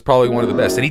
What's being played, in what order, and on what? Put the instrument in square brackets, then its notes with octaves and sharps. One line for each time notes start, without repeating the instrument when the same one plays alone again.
[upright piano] G#3
[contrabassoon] F#2
[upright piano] G#3
[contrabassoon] E2
[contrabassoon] F#2 [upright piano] A2